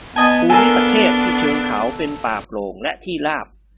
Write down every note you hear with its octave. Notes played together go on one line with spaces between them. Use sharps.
B3 D#5 G#5 A5
D4 A4 A#4 F5 G#5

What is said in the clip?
ภูมิประเทศที่เชิงเขาเป็นป่าโปร่งและที่ราบ